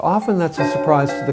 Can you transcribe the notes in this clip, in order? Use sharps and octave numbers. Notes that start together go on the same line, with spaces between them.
G5
D4 F#4 B4 C#5 E5 A5
D4 B4 F5